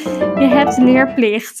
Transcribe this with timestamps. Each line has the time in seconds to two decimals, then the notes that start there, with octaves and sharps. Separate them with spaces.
0.06 B1 C5
0.21 A2 G3 D5
0.36 F#2 E5
0.51 E3 A3 D5
0.65 E1 F#5
0.81 E2 B2 G3
0.95 E5